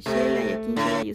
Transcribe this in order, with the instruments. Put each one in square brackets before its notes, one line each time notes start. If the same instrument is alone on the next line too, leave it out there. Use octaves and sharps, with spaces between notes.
[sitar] C3 [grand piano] A3
[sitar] A2 [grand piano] D3